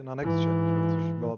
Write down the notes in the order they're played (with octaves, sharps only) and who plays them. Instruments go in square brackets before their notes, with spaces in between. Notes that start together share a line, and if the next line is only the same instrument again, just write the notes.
[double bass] G#2 E3